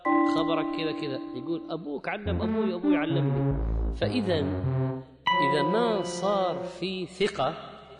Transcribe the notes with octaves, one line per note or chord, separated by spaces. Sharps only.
D4 E4 D5 G5 C6 B6
F2
A3
D4
C#3
A1
G#2
F#2
C3
F3 F#3 B5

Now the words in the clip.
خبرك كذا كذا. يقول أبوك علم أبوي أبوي علمني. فإذا إذا ما صار في ثقة